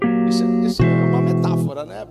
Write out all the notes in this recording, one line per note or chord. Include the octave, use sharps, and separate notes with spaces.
F#3 A#3 G4
B2 E3 G#3 F#4 C5 E5